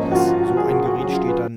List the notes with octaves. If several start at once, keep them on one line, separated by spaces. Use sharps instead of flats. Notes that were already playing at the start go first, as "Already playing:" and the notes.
Already playing: G#2 F3 A#3 C#4 D#5
F#4
F4
F#4
G#4
F#4
F#4
C#3 F#3 C#4 G#4
F4
B4